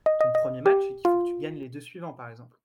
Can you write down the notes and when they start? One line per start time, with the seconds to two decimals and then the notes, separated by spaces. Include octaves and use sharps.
0.06 D#5
0.21 D#5
0.35 D#5
0.66 G4
1.05 F4